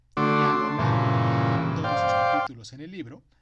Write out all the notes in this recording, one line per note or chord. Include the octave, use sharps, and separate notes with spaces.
D3 A3 D4 F#4 C6 D6
A5 C6
G2 A#2 C#3 E3
C5 D5 F5 G5